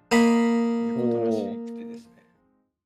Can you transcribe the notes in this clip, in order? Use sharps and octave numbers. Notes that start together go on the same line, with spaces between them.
A#3 D#5 B5